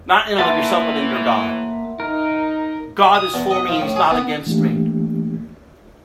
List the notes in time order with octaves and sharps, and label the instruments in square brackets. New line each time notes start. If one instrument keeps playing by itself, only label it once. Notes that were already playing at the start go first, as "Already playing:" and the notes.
[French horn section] A2 E3 [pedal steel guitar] A#3 B4 A5 [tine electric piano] E5 F#5 C6
[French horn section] D#4 [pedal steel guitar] A#4
[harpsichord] E5
D#6
E2
D#5
F3
A2
G#4
B3
[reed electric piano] E3 A3 A#3 D4 G4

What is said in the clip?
Not in and of yourself, but in your God. God is for me and He's not against me.